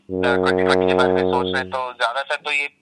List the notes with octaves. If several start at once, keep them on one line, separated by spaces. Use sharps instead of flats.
F#2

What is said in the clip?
2020 के बारे में सोच रहे हैं तो ज़्यादातर तो ये